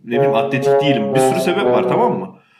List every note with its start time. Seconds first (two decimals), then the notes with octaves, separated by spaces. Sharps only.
0.13 C#3
0.62 C#3
1.12 C3
1.61 B2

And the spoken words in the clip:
Ne bileyim atletik değilim. Bir sürü sebep var tamam mı?